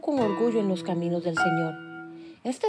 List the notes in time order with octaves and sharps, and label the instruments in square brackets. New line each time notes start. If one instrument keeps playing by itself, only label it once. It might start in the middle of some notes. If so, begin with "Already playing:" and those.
[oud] E3 D#4
[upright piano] F#5 F6